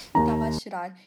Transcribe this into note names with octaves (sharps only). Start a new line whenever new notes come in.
D#2 D#3 A#5